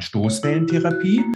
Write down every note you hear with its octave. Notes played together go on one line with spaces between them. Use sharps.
C#5
E4
F#4
F#6
A#3